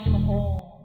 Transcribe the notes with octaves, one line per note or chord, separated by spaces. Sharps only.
E1